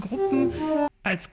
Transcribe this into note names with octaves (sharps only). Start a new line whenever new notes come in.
G4
A#2
E2
D#4
D4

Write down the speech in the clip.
Gruppen als